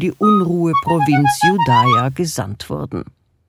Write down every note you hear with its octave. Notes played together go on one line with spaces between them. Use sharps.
D#6
C#6
A#5
G#5
F#5
G#5
G#5
A#5
A#5
B5
C#6
D#6